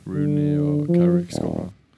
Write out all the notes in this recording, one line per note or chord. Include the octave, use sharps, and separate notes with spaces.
D3
F3
D#1